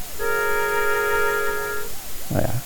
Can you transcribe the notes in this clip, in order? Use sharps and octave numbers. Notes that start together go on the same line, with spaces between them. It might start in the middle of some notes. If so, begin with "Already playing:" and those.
F#3 G#4 A#4